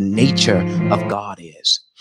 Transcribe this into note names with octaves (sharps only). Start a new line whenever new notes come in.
G#2 F3
A2 F3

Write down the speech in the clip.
nature of God is.